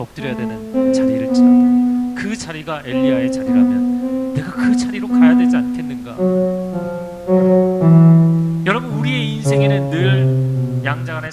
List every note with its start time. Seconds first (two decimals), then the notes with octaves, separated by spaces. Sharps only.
0.20 A3
0.74 C4
1.29 B3
2.92 C4
3.46 B3
4.01 C4
4.55 B3
5.10 B3
6.18 F#3
6.73 F3
7.27 F#3
7.81 E3
8.90 D3
9.45 C#3
9.99 C3
10.53 B2